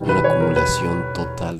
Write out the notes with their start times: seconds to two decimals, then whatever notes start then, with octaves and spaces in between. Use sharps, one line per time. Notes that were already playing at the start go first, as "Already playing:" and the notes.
Already playing: E1 E2 D#3 G3
0.09 B4
0.24 C#5
0.41 A#4
0.56 B4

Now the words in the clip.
una acumulación total